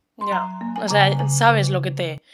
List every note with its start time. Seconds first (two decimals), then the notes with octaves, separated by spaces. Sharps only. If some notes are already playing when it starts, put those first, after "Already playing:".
0.21 C6
0.31 F#3 A#5
0.61 A#3
0.76 G#5
0.88 C#3 A#5
1.01 G#5
1.19 C#3 G#5
1.49 C#3